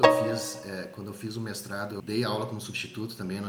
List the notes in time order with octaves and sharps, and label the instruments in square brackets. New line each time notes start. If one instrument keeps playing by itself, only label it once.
[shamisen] D#4 C#5 D#5